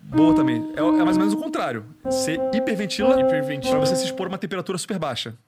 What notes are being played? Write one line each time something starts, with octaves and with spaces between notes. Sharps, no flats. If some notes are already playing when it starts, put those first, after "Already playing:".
D#4
D#4
C4
C4
C4
C4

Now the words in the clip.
Boa também. É, é mais ou menos o contrário. Você hiperventila, Hiperventila. pra você se expor a uma temperatura super baixa.